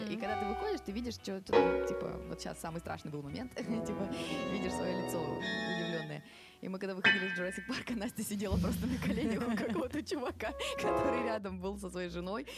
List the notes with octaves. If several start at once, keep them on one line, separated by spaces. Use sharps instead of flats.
G4 F#5
C#4 D4 F#4 A#4 B4
G#1 E2 E3
B1 E2 C4 C#5
A#5
F#3 A3 G#5 A6 A#6
G6 A6 B6 C#7 D#7 F#7
D2 G2 F3 G3
C#5
E3 E4 F4 G#4 C5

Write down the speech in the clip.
Мгм. И когда ты выходишь, ты видишь, что это там, типа, вот сейчас самый страшный был момент, типа, видишь свое лицо удивленное. И мы когда выходили с Jurassic Парка, Настя сидела просто на коленях у какого-то чувака, который рядом был со своей женой.